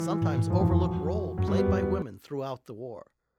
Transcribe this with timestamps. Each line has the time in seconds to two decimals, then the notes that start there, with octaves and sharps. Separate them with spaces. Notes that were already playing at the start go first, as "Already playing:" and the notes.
Already playing: E3
0.21 A2
0.36 A2
0.50 G2 F3
0.60 F#2 E3
0.66 F2 F3
0.80 F#3
1.38 F#2 F#3
1.48 G3
1.58 B3
1.68 F2